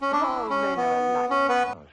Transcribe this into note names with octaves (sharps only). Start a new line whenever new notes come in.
C#4
D4
E4
C#4
B3
C#4
B3 B4